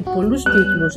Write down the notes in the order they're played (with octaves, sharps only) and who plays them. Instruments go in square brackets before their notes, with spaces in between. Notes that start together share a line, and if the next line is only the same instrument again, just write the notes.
[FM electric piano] F#4
[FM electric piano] G3 B3 [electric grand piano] F#6